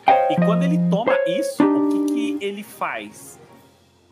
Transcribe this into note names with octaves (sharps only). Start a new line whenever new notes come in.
C5 C#5 D#5 F5 G5
F3 D#5
C5 C#5
D4 D#4 G4